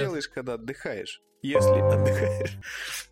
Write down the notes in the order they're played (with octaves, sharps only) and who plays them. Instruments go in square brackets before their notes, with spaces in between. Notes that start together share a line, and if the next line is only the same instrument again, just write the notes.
[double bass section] G2 [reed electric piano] C5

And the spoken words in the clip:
делаешь, когда отдыхаешь? Если отдыхаешь.